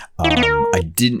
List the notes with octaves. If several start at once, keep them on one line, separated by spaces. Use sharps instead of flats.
E4
D#4
B3
A#4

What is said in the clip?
Um, I didn't